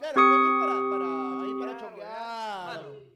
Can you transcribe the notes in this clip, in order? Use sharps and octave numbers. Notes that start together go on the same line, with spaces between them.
C4 G4 C#6 D#6 C#7